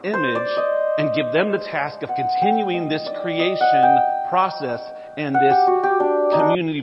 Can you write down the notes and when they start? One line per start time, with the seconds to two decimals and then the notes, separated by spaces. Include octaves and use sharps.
0.13 C5
0.35 D5
0.57 D#5
2.09 F#5
2.42 G5
2.74 D#5
3.06 D5
3.39 D#5
3.61 F#5
3.83 G5
5.34 F#5
5.51 G4
5.67 F#4
5.83 G4
6.00 D4
6.32 D#4
6.39 D4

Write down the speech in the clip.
image and give them the task of continuing this creation process and this community